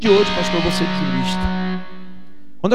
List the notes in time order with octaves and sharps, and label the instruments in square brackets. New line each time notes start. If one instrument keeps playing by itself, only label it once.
[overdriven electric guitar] F#3 D#5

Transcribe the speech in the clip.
de hoje, pastor, você é dizimista. Quando